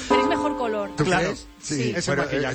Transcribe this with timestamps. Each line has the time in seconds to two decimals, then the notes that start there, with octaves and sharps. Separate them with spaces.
0.10 D4 G#4 C5 B5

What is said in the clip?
Tenéis mejor color. ¿Tú Claro. crees? Sí. Ese Bueno, maquillaje.